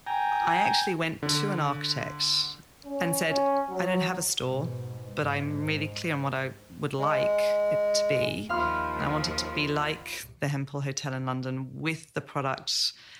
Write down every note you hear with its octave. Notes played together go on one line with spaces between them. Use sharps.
G5 G#5 A#5
D3
C#4
C#4
F#3
G#2 B2
G#2
G#3
D#2 F3 F4 F5 B5 F6